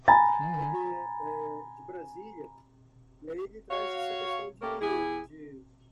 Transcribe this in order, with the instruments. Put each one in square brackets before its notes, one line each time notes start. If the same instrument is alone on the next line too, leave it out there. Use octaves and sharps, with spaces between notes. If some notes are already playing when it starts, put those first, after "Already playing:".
[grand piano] G#5 A#5 B5 A6
[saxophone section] F#4 C#5 F5
A3 A#3 C#4 G4 A4 A#4
E2 E4 G4 G#4